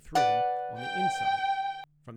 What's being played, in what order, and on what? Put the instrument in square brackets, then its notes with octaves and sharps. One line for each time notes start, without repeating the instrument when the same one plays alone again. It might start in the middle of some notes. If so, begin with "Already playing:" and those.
[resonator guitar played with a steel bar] B4 D5 F#5
[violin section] G5